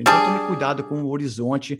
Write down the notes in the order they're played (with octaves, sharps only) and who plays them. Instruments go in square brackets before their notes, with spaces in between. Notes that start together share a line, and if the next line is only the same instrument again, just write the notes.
[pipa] G3 D4 G#4